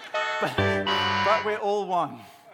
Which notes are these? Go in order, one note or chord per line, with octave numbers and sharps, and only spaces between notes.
F#4 A4 D#5
G2 E4 G4 D5
D3 F3 F#3 B5